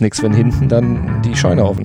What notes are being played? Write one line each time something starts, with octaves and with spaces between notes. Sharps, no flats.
D4
C#3
C#2
F#3
D#2
A2
C#3
F#2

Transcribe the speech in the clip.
nichts, wenn hinten dann die Scheune offen